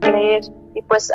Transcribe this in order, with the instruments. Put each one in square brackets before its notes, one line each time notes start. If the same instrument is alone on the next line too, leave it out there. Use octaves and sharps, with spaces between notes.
[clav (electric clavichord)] G#3 A3 D4 G#4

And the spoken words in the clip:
creer y pues